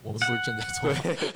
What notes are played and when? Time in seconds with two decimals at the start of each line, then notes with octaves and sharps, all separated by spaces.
0.22 F#5